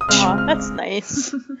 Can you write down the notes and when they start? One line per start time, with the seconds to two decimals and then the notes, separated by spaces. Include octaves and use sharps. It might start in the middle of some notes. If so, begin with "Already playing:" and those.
0.01 D#6
0.09 C#3 G#3 C4 F6
0.38 F6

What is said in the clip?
Aw, that's nice.